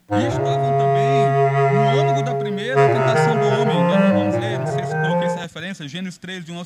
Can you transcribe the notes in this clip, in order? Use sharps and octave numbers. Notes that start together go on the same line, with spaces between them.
G#2
A#2
C3
C#3
C#3
A#2
C3
D#3
C#3
C3
C#3
D#3
F3
G3
G#2
A#2
C3
D#3
C#3
C#3
D#3
F3